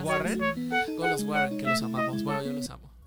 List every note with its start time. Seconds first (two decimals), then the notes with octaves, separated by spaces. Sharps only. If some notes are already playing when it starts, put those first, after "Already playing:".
Already playing: F#3
0.09 F#4 C#5
0.25 A3
0.41 E3 C#5
0.57 B3
0.72 A4 F#5
0.88 D#4
1.03 G#4 F#5
1.19 G#3
1.34 C#5 F#5
1.51 D#4
1.66 A3 E5
1.82 E4
1.97 E4 D#5
2.13 G#3
2.28 A4 C#5
2.45 B3